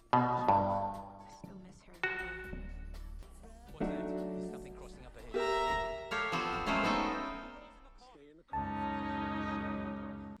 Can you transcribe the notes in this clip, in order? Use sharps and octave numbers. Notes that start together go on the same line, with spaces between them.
B2
G2
F#4
F#3 A3 D4 D#4 F#4
G4 A#4 E5 A#5
G4 A4 C#5 F5
F3 B3 C4 F4 F#4
F#3 G#3 A3 C#4 C5 F5
B3 D#4 A4 G5
C#2 F#2 C#4 D#4 A5